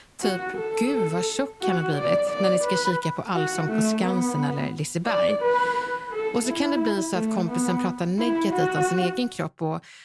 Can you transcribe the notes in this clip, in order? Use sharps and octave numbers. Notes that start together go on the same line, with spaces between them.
F#4
A4
F#4
D5
D5
B4
F#4
A3
B3
D5
B4
B4
A4
E4
A3
B3
E4
F#4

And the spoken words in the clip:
Typ, gud vad tjock han har blivit när ni ska kika på Allsång på Skansen eller Liseberg. Och så kan det bli så att kompisen pratar negativt om sin egen kropp och